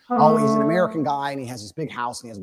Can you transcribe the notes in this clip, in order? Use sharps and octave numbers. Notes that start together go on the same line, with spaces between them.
B3
A3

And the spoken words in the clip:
Oh, he's an American guy and he has this big house and he has a